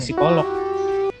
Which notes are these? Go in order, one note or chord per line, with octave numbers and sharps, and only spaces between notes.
E4
F#4
E4
G4